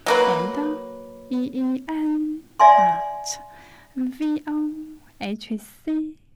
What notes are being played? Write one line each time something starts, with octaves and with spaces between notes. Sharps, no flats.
F#3 A#3 B4
D5 E5 G#5 C6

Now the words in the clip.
，and e e n at v o h c